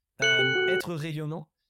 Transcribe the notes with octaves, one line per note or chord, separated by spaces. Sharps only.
A4 F#6 C#7 F#7
G4
F#4